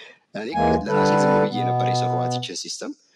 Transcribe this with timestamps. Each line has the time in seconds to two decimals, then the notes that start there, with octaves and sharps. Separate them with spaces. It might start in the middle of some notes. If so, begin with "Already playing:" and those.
0.54 D#2 E3 G#3 A#3 G#5
0.87 D3 G3 A4 B4
1.50 B2 B3